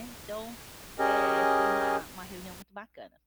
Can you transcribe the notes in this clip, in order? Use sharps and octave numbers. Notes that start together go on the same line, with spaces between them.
C#4 G4 G#4 A#4 D#5